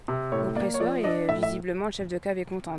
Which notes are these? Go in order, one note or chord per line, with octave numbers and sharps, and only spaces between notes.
C3
A2 C#5
A#3 D5
C#5
F3 D5
D4 D#5
A2 E5
E5